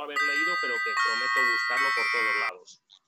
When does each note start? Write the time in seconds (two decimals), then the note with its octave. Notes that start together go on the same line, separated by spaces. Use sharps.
0.16 D#6 G6 B6
0.36 B6
0.76 B6
0.97 C#6 F6 A#6
1.37 B6
1.77 C#6 E6 G6 B6 C#7
1.97 C7 D7
2.17 C7